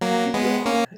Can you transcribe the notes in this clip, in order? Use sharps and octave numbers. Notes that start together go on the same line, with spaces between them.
F#3 A#3
G#3 B3
A#3 C#4